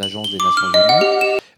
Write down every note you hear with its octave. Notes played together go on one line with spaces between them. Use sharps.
F#7
G7
D6
F6
D#5
F#5
G4
E7